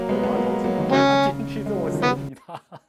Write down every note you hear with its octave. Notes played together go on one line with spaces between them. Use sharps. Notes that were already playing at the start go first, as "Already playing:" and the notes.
Already playing: F#3 A#3
G#3 B3
G#3 B3
F#3 A#3
F#3 A#3
D#3
C#3 F#3 C#4
G#3
F#3
F3
D#3
C#3 B3